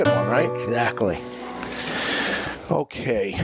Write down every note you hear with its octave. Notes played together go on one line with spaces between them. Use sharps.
B2 D4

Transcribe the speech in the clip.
at one, right? Exactly. Okay,